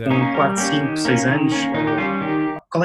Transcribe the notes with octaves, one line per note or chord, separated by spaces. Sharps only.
A#3 C#4 D#4
G3 A#4
A#3 C#4 G4
D#3
A#3 C#4
D#3
A#3 C#4
D#3 D#4
G4
G3 C#4 F4
D#3 G4